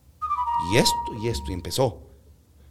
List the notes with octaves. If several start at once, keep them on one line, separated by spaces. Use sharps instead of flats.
D#6
D6
B5
A#5